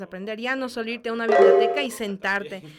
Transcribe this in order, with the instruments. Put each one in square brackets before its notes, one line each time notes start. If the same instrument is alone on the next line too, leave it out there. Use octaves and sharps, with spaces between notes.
[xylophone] G#4
F5
C#5
G4
A#4